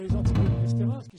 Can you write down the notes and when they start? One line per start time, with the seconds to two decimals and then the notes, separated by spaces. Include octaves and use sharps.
0.09 A#2
0.25 A#2
0.35 G#2
0.46 A#2